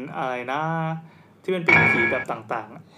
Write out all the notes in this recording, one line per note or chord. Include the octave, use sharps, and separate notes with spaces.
G#6 C#7 D7